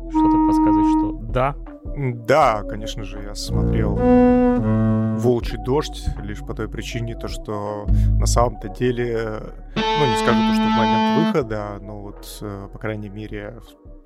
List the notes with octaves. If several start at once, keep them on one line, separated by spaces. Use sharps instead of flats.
D#4
A#1
B3
A2
C#3
G#1
A3 A4